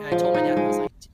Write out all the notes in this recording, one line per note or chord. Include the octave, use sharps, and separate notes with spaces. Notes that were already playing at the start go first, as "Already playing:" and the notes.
Already playing: G#3
F3
D#4
G#3